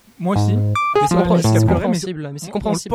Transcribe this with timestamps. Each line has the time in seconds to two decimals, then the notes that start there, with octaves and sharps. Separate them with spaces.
0.36 G#2
0.75 D6
0.95 G#4
1.11 F3
1.44 A2
1.68 E2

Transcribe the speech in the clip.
moi aussi. Je Mais c'est pas allé compréhen- jusqu'à c'est pleurer, mais compréhensible, mais c'est on- compréhensible.